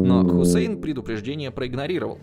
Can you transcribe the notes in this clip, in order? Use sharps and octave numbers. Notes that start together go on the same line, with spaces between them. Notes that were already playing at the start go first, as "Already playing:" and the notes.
Already playing: F#2
F2